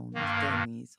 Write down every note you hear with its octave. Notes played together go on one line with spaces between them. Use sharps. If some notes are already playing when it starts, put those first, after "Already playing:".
G2 D#3 A#3